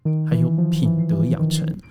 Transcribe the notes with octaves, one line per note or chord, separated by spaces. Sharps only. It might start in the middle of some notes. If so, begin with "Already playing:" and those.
D#3
E3
F3
E3
E3
D#3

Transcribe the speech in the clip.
还有品德养成，